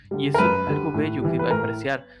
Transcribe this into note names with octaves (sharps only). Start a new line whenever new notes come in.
D3 G3
A#4
F#2 B4
D3 G3
A2
E3 G3
B4
A2 A#4